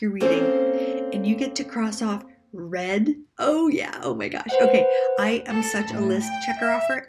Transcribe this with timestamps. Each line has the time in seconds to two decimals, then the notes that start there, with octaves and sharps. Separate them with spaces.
0.20 A#3 C4 C#4 A4 C5
4.49 B4 C5 F#5
5.50 A4
5.87 A2
6.24 G5
6.59 E5